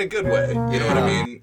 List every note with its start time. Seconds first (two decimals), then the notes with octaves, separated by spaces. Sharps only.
0.24 D2 B2 B3 C#5
0.53 A#3
0.89 F#2 D3 F#3 G3 G4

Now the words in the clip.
a good way. You know what I mean?